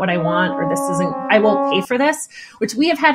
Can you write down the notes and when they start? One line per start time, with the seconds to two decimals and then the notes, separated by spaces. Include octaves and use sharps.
0.11 D#4
0.44 C#4
1.09 C4
1.41 C#4